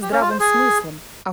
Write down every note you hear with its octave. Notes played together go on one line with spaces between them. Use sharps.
G4
C#4
F4
C5
G#4